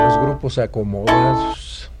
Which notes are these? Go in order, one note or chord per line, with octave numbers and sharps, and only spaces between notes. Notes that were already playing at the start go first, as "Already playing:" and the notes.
Already playing: A3 D4 G4
G#3 C#4 E4 A4